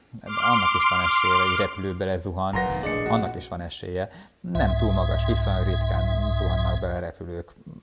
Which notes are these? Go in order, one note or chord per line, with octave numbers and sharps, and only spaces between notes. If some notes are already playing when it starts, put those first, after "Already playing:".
C6 D6 F6
F#1 A#2 F#3 B4 F#5 A#5 C6 A#6
F1 D#3
A#1 A2 D4 G#4 D#5 C#7
F#4
C2 G#2 E5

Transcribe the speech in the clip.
annak is van esélye, vagy egy repülő belezuhan, annak is van esélye. Nem túl magas, viszonylag ritkán zuhannak bele repülők